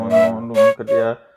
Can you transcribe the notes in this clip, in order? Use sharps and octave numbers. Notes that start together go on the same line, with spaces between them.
E5
C#5
C#5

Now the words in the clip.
Un, un, un, un, kad, ja,